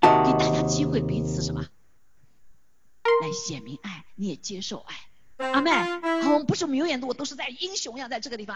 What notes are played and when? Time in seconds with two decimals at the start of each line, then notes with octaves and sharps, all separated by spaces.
0.03 D#2 C3 D#3 F#4 A5
3.05 A#4 C6
5.40 C4
5.71 F4
6.04 E4